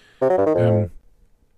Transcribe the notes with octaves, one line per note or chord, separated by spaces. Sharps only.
C3
F#3
G2
D#3
F2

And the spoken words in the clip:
ähm,